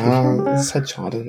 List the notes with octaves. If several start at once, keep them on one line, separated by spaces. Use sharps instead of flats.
D4
G#3
G4
C#4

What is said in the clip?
ja, ist halt schade.